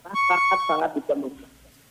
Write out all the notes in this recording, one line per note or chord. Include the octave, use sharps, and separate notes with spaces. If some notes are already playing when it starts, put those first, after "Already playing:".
C#6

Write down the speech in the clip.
sangat-sangat diperlukan